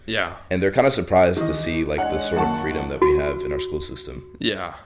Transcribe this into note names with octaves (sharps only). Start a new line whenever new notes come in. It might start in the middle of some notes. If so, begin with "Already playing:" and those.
D#3 E3 D#5
G#3 D4 C#5 D#5 F#5
F#2 D#3 A#3 F#5 A5 C#6
F#4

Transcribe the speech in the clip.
yeah. And they're kind of surprised to see like the sort of freedom that we have in our school system. Yeah.